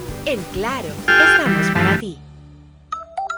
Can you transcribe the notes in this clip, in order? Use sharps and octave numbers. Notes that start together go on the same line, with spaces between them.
F4 G4 A4 G5 G#5 F6
E3 G3
G2 E3 F3 A3